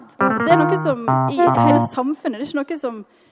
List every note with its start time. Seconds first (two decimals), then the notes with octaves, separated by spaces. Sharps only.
0.21 G3 C4
0.30 A3
0.40 A#3
0.50 D#3 F4
1.08 C3
1.38 F4
1.47 C3
1.57 A#2
1.68 D4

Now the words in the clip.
Det er noe som i hele samfunnet det er, noe som,